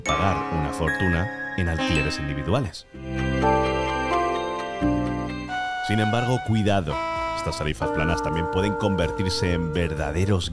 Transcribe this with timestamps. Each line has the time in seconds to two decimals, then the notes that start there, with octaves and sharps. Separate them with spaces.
0.06 G#2 C#3 D6 C#7
0.87 G#6 A#6
1.78 C4 D#4
1.95 E7
3.42 A4 D5 G5
4.11 F4
5.49 F#5
6.90 E4
7.82 D4 A#4